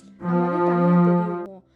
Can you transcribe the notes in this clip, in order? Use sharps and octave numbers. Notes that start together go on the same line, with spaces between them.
F3